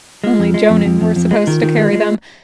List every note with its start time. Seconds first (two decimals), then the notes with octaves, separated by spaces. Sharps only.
0.24 G#3 F4
0.39 F2
0.54 G#3
0.70 F2
0.86 F2
1.01 F2
1.16 F2
1.31 G#3
1.47 D#3 F4
1.63 D#3
1.78 G#3 G#4
1.93 G#3